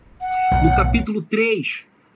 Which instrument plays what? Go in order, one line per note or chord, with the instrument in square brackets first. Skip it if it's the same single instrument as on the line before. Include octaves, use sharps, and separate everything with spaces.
[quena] F#5
[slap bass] B1 F2 A2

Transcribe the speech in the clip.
no capítulo 3,